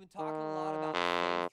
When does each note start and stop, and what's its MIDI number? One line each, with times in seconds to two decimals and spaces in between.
0.19 0.93 51
0.94 1.45 41